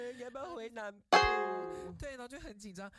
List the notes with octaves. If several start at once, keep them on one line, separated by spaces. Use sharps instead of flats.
F#4 G#4 A4 C5